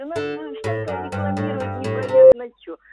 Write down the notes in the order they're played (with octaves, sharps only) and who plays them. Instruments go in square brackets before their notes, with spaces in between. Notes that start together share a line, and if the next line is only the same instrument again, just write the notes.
[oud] D3
A2
F#2
G2
A2
G2
A2
B2
C3